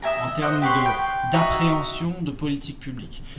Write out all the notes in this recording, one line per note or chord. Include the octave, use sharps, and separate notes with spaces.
D#5 E5 G#5 A#5
C5 D#5 F#5
G4 B4 C#5 C6
G5
D#4 F#4 E5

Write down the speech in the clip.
en termes d'appréhension de, politique publique.